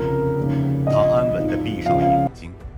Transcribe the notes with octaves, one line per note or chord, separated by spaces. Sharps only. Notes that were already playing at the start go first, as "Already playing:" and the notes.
Already playing: F1 F2 C#3 F3 A#4
F1 D#2 C#3 F3
A#1 A#2 F3 D#5
G#1 G#2 F3
C#2 C#3 F3 F5
F5